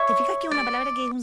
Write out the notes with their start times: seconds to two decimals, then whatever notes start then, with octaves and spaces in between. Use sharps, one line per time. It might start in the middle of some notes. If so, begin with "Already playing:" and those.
Already playing: C#5 E5
0.51 D5